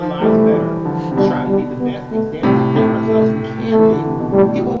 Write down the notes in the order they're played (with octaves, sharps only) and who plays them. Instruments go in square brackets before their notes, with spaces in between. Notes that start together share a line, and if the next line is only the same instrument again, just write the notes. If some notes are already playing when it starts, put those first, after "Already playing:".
Already playing: [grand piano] F3
[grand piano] E3 G3 [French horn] A3
[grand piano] E3 G3
E3
D3 F3
C3
[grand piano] B2 D3 [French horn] G3
[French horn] G3
B3
A3
[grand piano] A2 C3 [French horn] G3
[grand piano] A2 C3 [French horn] A3
[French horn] A3
A3
[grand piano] E3
D3
C3
B2
[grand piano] A2 [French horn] G3